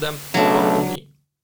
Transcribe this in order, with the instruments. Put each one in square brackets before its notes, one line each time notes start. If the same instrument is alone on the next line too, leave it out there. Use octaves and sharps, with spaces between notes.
[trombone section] B1 C#3 A3 [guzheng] F#3 D4